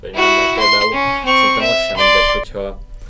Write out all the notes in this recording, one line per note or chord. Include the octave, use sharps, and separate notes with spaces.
E4 F#4
C6
C#4
C4 C#6
E5
D5 C6